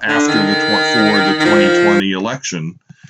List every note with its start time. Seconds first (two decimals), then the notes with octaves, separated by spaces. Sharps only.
0.08 D3
0.28 D#3
1.40 D#3
1.45 F3